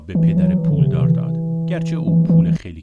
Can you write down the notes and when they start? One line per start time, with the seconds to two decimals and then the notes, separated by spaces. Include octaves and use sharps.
0.15 E3
0.37 F#3
0.58 E3
0.70 D3
0.79 C3
1.01 E3
2.07 E3
2.29 E3